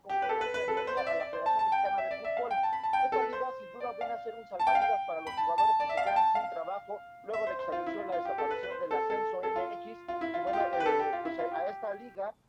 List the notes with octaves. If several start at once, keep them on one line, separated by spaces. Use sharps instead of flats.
G4
B4
A4
B4
B4
A4
B4
C5
D5
E5
D5
C5
A5
A5
G5
G5
E5
D5
E5
F5
G5
A5
B5
A5
G5
A4
B4
C5
D5
F5
A5
G5
F5
G5
B5
A5
A5
D5
E5
F5
G5
A5
F5
E5
C5
C5
F4
E4
F4
F4
G4
A4
B4
B4
C5
A4
A4
A4
F4
F4
E4
F4
F4
G4
F4
G4
B4
A4
G4
F4
E4
F4
G4